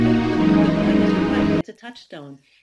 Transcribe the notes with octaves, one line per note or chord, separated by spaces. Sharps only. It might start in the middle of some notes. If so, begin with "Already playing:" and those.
Already playing: A#2 A#3 D#4 F#4
F#2 E3 G#3 D#4